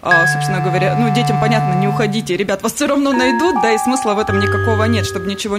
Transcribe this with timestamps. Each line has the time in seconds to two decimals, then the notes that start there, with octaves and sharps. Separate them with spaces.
0.11 D3 G#6
3.12 F4 A#5 G#6
3.56 G5 G#5 D6
4.28 G2 G4 D#6 G#6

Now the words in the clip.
собственно говоря, ну, детям, понятно, не уходите. Ребят, вас все равно найдут, да, и смысла в этом никакого нет. Чтобы ничего